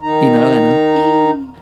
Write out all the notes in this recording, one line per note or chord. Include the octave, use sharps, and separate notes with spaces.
D#3 D#4 A#5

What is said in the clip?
Y no lo ganó.